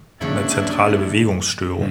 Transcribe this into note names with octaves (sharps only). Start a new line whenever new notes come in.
F#2 C#3 A#3 C#4 D4 E4 G#4 A6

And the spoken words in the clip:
eine zentrale Bewegungsstörung.